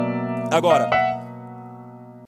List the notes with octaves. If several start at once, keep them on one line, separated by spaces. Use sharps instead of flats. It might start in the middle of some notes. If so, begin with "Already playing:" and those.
Already playing: B2 F#3 A#3 D5 E5
D#5 F5
E5 F#5